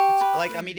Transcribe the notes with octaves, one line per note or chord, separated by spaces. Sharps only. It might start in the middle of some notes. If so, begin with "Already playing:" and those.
Already playing: G4 C#6
B4